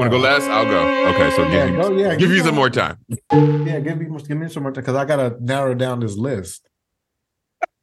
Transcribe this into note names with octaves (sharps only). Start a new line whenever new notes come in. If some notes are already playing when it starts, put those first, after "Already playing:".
C#4 C5
D3 D4 A#4 G#5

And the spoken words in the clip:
Want to go last? I'll go. Okay, so give Yeah, you go. Yeah, give keep you some more time. Yeah, give me give me some more time because I gotta narrow down this list.